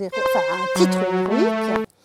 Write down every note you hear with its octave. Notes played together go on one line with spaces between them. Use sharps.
C5
F#3
A3